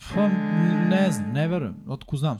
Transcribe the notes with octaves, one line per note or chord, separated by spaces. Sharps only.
D3 G#3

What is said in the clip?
Pa, ne znam, ne verujem, otku znam.